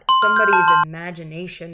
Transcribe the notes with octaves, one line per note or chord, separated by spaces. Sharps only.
C6
F6
G6
A5
C6